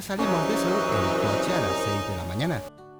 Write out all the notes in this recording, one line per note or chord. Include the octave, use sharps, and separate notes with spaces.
C2 E3 F#3 C#4 D#4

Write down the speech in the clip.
salimos de Seúl en coche a las 6 de la mañana.